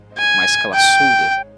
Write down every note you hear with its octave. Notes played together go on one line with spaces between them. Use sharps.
G#5
G5